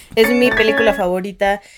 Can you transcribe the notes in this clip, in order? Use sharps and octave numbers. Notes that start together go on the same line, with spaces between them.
C#4 A6 C#7
A3
A6
G#6 B6
C#4
G#6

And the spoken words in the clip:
Es mi película favorita